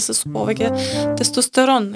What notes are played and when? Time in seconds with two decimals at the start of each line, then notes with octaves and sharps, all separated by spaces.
0.26 D3
0.43 C3
0.59 G2 C4
0.92 A2 D4